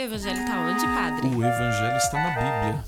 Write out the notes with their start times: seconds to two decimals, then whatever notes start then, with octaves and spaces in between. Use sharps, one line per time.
0.22 B3 G#4 A#5
1.42 D5 F5
2.14 F#5 A5 B5
2.36 A#4 D#5 F5 G5 A5 A#5